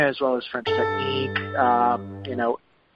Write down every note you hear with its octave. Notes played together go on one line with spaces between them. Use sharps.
G2 A4